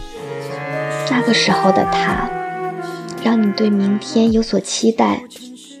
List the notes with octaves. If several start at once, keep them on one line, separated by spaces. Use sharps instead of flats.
A#4
C#3 A4
A#4
A4
D3 C#5
D#5
E3 A#4
G4
F3
F4
E3 F#4
E3
F4
C3
C3
D#4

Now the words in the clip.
那个时候的他，让你对明天有所期待，